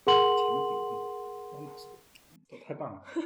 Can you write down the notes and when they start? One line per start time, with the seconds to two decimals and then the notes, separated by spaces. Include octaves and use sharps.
0.07 G#4 A#4 F#5 C6 F#7